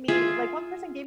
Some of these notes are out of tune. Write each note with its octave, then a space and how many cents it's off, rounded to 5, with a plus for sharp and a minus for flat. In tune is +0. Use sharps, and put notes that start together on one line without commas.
F4 -5 G#4 +5 E5 +0